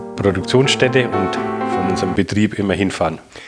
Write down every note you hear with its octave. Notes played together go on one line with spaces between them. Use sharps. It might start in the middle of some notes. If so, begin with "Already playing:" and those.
Already playing: A#2 G3 A#3
A#2
A#3
A2 F#4 A4
C4
A3 F#4 A4
A2 G4
C4
F#4
A2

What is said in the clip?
Produktionsstätte und von unserem Betrieb immer hinfahren.